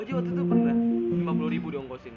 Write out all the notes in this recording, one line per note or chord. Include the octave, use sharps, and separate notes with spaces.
F3
F3
A#3
A#3
F4
F3
A#3
F3